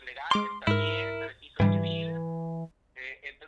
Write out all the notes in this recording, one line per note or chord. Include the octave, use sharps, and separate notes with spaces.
G#3 C6 D6 F6
G#2 E4 A#4
G#2 D3 E3 G3